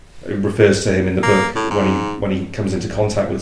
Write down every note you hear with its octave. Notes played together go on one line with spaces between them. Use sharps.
A#3
A2
G#2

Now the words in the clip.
it refers to him in the book when he when he comes into contact with